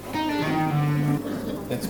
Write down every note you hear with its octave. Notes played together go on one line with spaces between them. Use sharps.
D#4
D4
D#3
D3